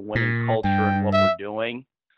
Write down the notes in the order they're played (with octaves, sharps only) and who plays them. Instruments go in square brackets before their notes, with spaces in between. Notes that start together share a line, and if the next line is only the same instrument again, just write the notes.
[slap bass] A#2
[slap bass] G2 [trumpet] G5
[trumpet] E5